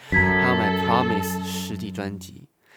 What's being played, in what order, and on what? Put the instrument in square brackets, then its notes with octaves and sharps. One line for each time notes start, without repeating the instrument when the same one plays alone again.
[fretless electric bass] F#2 [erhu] A4 [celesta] A#5 G#6 B6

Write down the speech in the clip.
还要买 Promise 实体专辑，